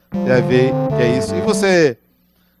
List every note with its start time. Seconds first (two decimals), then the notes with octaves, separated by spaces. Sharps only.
0.14 F3 G3
0.34 D3
0.52 D3 C4
0.72 D3
0.90 D3 A3
1.09 G2
1.27 G2 A3
1.47 G3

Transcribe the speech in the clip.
você vai ver que é isso. E você